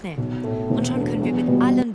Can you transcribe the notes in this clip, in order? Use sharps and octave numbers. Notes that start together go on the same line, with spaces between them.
B1
A2 A3
E1
D2 D3 B3
E2
B2 G3 B3